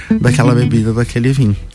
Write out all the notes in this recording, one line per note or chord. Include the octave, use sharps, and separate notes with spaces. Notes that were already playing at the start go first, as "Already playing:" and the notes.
G2 A3
D3 B3
D3 C#4
G2 B3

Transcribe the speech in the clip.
daquela bebida, daquele vinho.